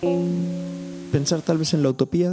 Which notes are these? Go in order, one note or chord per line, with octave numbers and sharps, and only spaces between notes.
F3 C#4